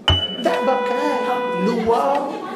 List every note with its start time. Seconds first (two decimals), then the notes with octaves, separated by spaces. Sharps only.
0.08 F#7
0.49 B4